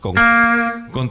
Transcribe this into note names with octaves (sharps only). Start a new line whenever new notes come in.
A#3